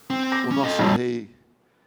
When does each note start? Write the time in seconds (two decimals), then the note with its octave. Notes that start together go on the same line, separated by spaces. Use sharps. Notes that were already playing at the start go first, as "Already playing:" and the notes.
0.10 C4
0.32 D6 A#6
0.52 C#4
0.64 A4 D#5
0.79 B1 F2 A#2 G3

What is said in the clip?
o nosso rei?